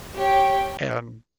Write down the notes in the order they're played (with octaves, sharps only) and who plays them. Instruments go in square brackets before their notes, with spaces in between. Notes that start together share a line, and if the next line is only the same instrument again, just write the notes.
[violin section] G4 C#5 G5